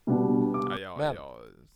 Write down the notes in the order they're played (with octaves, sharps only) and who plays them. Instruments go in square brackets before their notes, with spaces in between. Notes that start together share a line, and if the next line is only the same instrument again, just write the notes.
[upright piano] B2 G3 B3 D4
D6